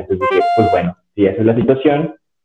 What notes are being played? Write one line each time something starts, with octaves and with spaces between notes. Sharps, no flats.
C5
G4
F5